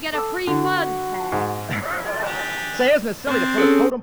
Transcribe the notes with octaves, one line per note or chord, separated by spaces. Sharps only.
A4 D6 E6
D3 F#4
G#2
D4 G4 G#4
C4 D4
C#4 G#4 A4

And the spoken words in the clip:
get a free mud pack. Say, isn't it silly to put a totem